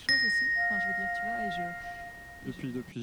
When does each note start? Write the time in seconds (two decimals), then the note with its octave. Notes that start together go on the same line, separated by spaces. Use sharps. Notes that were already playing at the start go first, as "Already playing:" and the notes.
0.09 A#6
0.56 F5